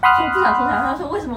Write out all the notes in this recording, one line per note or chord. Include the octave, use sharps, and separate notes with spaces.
F#5 B5 C6 D#6 F6 F#6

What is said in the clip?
说我不想生小孩，他说为什么？